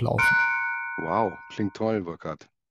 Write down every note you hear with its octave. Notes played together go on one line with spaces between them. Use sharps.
A#5 C6 F6 F#6 C#7 D7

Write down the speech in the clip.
laufen. Wow, klingt toll, Burkhard.